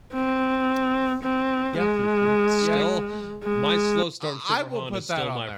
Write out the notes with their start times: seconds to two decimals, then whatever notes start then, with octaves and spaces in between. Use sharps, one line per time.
0.13 C4
1.23 C4
1.77 G#3
3.43 G#3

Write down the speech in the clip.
Yeah. Still, my slow Stormtrooper I will Han put is that still my there.